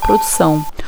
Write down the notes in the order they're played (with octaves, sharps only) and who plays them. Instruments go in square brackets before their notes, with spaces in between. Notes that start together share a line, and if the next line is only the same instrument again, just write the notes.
[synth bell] A5